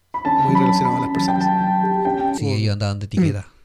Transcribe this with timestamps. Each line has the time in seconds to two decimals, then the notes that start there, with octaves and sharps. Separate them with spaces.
0.14 B5
0.25 C#4 A5
0.48 F#3
0.55 B5
0.71 C#4
0.85 B5
0.93 C#4
1.15 F#3 A5
1.28 G5
1.37 F#3 A5
1.60 F#3
1.83 G4
2.05 C#4 G5